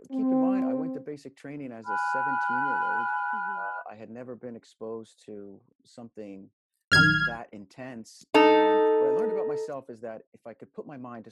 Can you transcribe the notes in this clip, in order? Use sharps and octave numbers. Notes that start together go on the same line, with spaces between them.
C4
G#5 B5 F6 F#6
A#1 F#2 D#3 F6 G#6
D#4 A4